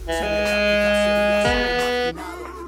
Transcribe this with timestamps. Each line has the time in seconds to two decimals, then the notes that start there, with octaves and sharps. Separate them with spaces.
0.08 E3
0.23 G#3
1.45 B3